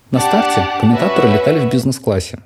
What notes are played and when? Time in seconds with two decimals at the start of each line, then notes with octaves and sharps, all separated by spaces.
0.15 D4 G4 D5 F#5 A5
0.92 C#4 F#4 B4 E5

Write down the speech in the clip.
На старте комментаторы летали в бизнес-классе.